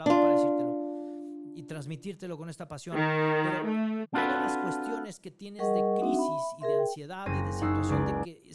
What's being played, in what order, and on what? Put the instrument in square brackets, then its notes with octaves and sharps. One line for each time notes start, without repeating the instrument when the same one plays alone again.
[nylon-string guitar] D4 F4
[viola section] D#3
A3
[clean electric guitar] C4 D4 F4 F#4 A4 B4
[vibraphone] G3 G#4 A#4 D#5 F#5 C#6
C4 D4 D#4 F#4 E5 F#5
E5 B5
G#4 A#4 E5 C6
G5
[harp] F#1 A#3 C4 A#6 D#7
F#2 D#4 F#5 E6 C7
C#2 G#3 A#4 D5